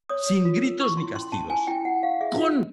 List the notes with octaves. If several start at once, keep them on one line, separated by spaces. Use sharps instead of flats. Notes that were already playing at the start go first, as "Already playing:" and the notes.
C#5 D#6
C#5
F4
A#4
E4 C#6
E4 C6
C#4 C6
C#4 A5
E4 G#5
E4 G5
E4 F#5
G4 F5
G#4 E5
F4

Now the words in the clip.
sin gritos ni castigos con